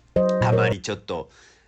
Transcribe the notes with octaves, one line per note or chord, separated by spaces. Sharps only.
F#3 C5 D#5
A#2
A#4 C#5